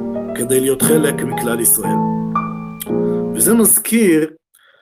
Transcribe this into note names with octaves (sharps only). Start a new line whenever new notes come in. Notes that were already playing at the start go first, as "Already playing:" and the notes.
Already playing: A#2 G3 A#3
D#5
E5
C#3 E3 G3 A#3
G#5
A2 E3 A3 A5
D6
A#2 F3 G#3